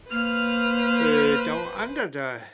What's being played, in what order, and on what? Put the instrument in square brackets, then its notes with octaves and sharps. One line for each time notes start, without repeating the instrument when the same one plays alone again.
[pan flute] A#3 [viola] B4 C5 [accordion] F6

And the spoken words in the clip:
Øh, der var andre, der